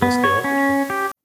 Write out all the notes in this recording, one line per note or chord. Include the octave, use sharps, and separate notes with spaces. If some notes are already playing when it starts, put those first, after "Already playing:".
B3
C#5
C#4
G4